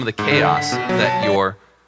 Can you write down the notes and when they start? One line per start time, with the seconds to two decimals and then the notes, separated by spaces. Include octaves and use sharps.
0.19 G#2
0.31 D3
0.45 F#5
0.57 B6
0.72 B2
0.89 F#3
1.05 A5
1.23 D5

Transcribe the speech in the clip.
of the chaos that you're